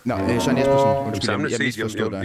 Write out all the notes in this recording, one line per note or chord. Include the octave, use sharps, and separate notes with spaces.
G2
E2
F#2
E2
C#3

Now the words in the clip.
Ja. Nå, øh, Søren Espersen, undskyld, jeg, jeg misforstod dig.